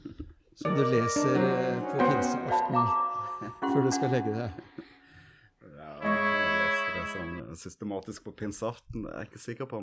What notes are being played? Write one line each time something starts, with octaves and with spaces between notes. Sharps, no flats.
A#4 D5 D#5 D6
D4
F#3 C5
C#4 D#4 F#5
B3 F#4 C5 G5
F#4 C5 D5 F5 A5 B5
F5 A#5 D6
C#4 F4 G4 F#5 C6
D4 F#5
G#3 E4 C#5 D#5 C#6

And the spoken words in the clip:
som du leser eh, på pinseaften før du skal legge deg? Ja, om jeg leser det sånn systematisk på pinseaften, er jeg ikke sikker på.